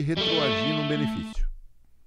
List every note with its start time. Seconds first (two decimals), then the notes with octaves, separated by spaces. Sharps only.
0.18 G3
0.21 A3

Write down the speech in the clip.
retroagir num benefício.